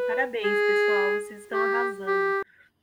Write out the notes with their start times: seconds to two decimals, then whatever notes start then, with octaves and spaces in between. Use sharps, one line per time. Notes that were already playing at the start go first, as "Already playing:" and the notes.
Already playing: B4
0.43 G#4
1.51 G4
2.06 G4